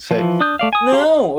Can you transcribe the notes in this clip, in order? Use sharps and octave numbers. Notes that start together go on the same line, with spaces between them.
E3 F3
D4 D#6 G6
A3 D5 F5
G#5 D#6
G4 G#4 F5 A#5 C6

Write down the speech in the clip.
sei. Não,